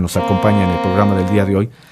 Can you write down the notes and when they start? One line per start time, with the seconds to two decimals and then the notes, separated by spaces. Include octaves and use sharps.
0.13 A#3 C4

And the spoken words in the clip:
nos acompaña en el programa del día de hoy,